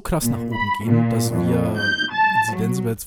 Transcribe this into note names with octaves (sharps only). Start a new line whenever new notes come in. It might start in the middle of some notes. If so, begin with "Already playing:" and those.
A#2
B5
A#2
F2
G6
A5
F#3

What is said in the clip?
krass nach oben gehen, dass wir Inzidenzwerte